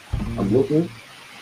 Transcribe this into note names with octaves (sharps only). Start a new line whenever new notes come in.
C3
G#2
A#2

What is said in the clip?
I'm looking.